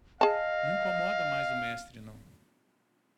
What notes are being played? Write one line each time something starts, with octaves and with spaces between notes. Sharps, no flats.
G#4 D#5 F5 A5